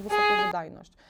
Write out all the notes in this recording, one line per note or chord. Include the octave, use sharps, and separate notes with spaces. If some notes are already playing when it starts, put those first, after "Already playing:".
G#4